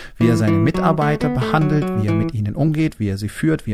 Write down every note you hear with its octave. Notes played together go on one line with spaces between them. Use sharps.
E3
E3
F#3
A3
B3
A3
F#3
F#3
E3